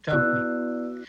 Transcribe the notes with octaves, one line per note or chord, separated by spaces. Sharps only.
B3 E4 F#4 D5 E6 F#6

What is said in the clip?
Tá ok.